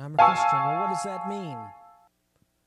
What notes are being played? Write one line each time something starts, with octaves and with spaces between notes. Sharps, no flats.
F5 G#5 A5 C#6 E6